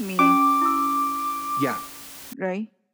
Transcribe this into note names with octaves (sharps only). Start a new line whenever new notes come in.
C#4 F#4 D5 D6
E4 E6